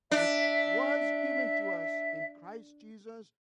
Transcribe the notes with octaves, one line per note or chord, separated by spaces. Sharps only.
D4 E5